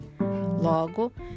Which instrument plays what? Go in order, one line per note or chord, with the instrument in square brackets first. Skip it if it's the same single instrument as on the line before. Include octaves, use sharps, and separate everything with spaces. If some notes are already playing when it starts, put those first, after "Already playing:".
[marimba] A2 [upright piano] G3
[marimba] F3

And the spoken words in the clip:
Logo,